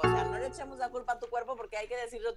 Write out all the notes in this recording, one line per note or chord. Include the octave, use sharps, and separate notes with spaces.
A#1 F#4 G#4 A4 A5 F6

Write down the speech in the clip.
o sea, no le echemos la culpa a tu cuerpo porque hay que decirlo,